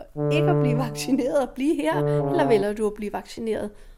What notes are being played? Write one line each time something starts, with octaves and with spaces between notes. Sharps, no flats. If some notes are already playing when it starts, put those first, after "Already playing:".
D3
D3
C#3